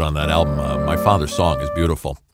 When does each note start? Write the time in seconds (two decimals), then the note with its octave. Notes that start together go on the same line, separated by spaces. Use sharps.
0.19 F#2 F#3 A3 C4 D5
0.57 D5
1.32 D5